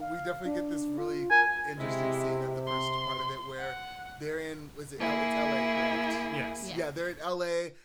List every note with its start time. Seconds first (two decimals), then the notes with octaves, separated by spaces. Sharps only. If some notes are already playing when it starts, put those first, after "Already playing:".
0.01 F5
0.46 D4
0.98 F4
1.31 A#4 G#5
1.78 C3 G#3 E4
2.67 C6
3.58 F#5
5.00 A#3 E4 G#4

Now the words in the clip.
we definitely get this really interesting scene at the first part of it where they're in was it L it's LA, correct? yes, Yeah. Yeah, they're in LA.